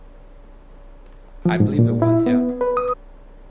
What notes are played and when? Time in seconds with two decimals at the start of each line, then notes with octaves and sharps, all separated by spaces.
1.45 F3
1.60 G#2
1.79 A#2
2.02 E4
2.26 B3
2.61 B4
2.77 D#6